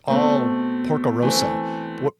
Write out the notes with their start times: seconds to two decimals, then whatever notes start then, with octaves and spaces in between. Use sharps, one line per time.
0.07 B2 A3 C4
1.22 E3 A3 C4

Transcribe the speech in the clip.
all Porco Rosso. What